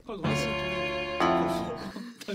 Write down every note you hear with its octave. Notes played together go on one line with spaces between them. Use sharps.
D2 F4 C#5
F2 E4 F#5